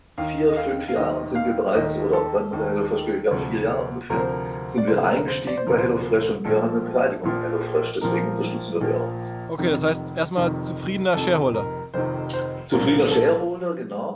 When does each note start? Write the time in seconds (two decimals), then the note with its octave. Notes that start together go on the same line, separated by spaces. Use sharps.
0.18 D#2 D#3 F5
0.49 D#5
0.57 F5
0.88 F5
0.96 D#2 D#3 D#5
1.35 F5
1.74 D#2 D#3 D#5
2.13 A4
2.53 D#2 D#3
3.31 D2 C3 F3
4.10 D2 C3 F3 A#4
4.19 C5
4.29 A#4
4.78 D5
4.87 D2 C3 F3 C5
5.08 A#4
5.28 C5
5.47 D5
5.57 C5
5.67 D2 C3 F3 A#4
5.78 C5
6.45 A#1 A#2 F3 A4
7.24 A#1 A#2 F3
8.01 A#1 A#2 F3 A#4
8.80 A#1 A#2 F3
9.58 F1 F2 C3 D#3
10.37 F1 F2 C3 D#3
11.15 F1 F2 C3 D#3 A4
11.54 A#4
11.94 F1 F2 C3 D#3 C5
12.33 C5
12.72 C2 A#2 F3 A#4
13.12 A4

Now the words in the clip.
vier, fünf Jahren sind wir bereits, oder wann hat HelloFresh gehört? Ich glaube, vier Jahre ungefähr, sind wir eingestiegen bei HelloFresh und wir haben eine Beteiligung an HelloFresh. Deswegen unterstützen wir die auch. Okay, das heißt erstmal zufriedener Shareholder. Zufriedener Shareholder, genau.